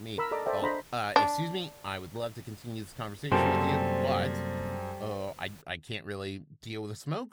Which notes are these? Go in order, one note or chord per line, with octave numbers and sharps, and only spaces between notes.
A#4 B5 E6
A4 D5 D#5 A#5 D6
A4 C5 D5 E5 G5
D4 C5 D#5 A#5 B5
D4
F#2 C3 F#3 G3 A#3 G4 A4 C5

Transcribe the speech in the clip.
me, "Oh, uh, excuse me, I would love to continue this conversation with you, but." Uh, I, I can't really deal with the smoke.